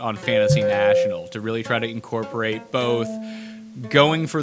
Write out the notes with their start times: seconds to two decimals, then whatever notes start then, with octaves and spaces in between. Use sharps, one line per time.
0.16 F#3
0.23 F3
0.51 F3
0.61 D#3
0.72 F3
1.65 C#4
2.23 C#4
2.52 A#3
2.80 A3
3.84 A3
3.95 F#3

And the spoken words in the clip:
on Fantasy National to really try to incorporate both going for